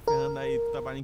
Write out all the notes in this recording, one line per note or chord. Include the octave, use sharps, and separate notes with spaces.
A#4